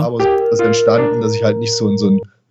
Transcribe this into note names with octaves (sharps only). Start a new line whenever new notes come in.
G4 A#4
A#4
F4 A#4
A#4
D4 A#5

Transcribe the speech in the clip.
aber so ist das entstanden, dass ich halt nicht so, so einen